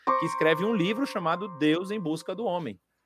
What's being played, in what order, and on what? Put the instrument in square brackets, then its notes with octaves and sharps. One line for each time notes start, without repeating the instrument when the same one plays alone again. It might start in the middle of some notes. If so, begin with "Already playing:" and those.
[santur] C5 A#5 C#6 D6